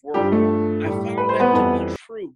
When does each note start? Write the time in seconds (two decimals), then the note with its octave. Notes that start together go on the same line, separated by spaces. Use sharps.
0.14 G2 F3 G3 G4
0.32 A3 A4
0.83 A2 G3
1.18 B4
1.29 C5
1.40 B3 B4
1.53 F2 E3 G3